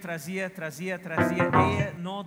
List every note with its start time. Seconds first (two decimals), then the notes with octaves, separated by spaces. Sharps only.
1.18 F3 B3 D#4 E4
1.40 F3 C4
1.53 F#2 C3 D#3 F#3 B3
1.79 D5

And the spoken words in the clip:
tras día, tras día, tras día, ella no